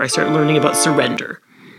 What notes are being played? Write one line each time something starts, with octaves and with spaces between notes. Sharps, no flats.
D4 F4 A4 D6
C#6
F6